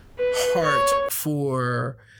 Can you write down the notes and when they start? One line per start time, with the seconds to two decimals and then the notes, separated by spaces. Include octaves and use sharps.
0.19 B4
0.63 C#5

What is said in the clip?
heart for